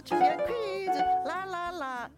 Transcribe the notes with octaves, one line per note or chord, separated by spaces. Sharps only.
F4 G#4 B4 G#5
F#5
F5
D5
C#5
C#4 F#4 A4 F#5
F#5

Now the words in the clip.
준비한 퀴즈 라라라